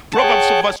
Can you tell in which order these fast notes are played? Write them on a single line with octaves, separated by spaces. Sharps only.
A5 F#5 C#5 G5 G#4